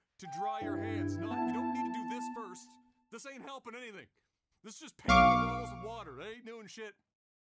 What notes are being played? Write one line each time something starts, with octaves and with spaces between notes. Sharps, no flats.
G5
G2 E4
B3 A5
B1 F5 C#6 D6